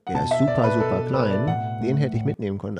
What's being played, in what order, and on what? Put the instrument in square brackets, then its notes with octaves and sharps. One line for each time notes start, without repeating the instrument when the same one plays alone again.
[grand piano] F#5
[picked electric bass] B2 [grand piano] A5
[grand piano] E5
[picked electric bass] B2 [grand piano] D5
[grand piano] B4
[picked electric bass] B2 [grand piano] A4
[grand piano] A4
[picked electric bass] B2 [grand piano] B4
[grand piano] D5
[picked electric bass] A2 [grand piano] F#5
[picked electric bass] A3
A2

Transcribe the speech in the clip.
Der ist super, super klein. Den hätte ich mitnehmen können.